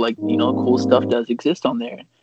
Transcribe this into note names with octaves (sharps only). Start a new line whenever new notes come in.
G#2 G3 A#3 D#4
C4
C4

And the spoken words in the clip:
Like you know, cool stuff does exist on there,